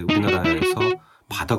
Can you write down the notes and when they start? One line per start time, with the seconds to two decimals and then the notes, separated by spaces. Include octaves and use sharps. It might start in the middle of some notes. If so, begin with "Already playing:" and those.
0.10 D#4
0.28 F#4
0.45 E4
0.62 F#4
0.81 F#4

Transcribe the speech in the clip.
우리나라에서 바다